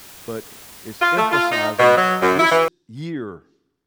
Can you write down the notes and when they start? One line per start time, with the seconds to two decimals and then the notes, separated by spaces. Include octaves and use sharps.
1.00 F4
1.17 A3
1.31 F4
1.52 D#4
1.78 B2
1.96 F#3
2.21 F#2
2.38 E4
2.50 E3